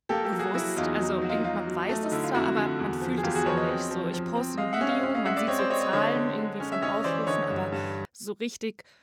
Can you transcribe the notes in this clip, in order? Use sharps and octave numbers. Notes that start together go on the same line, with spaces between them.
A#3 G4 A4
G4 A4
F#3
F#4 G#4
F#3 E4 F#4
E2 D#4 F4
F#3 D#4
D#4
F#3 F#4
D#4 F4
F#3 D#4 F4
F#3
A3
D#4
D3 E4
F4
F2 E4 F#4
D3
E2
F3
G#4
E2 F4 G4
F#4 G#4
F3 B4 C#5
C#5 D#5
C4
F3
F3
C4
G#3 D#5 F5
E5 F#5
C#4
D#5 F5
C#4
D#5 F5
G#3 E5 F#5
D5 E5
C4 C#5 D#5
C5 D5
C4 C#5 D#5
C#5 D#5
D3 C#5 D#5
D3
G#3
C#4
E5
C#4 C#5 D#5
E3 C5 D5
D3 C#5 D#5
G2
G2